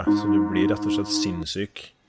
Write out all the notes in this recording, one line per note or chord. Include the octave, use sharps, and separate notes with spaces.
G#2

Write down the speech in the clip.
deg, så du blir rett og slett sinnssyk.